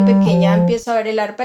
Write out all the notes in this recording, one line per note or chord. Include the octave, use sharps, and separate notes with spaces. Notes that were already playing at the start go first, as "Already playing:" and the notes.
Already playing: G3
E3
F3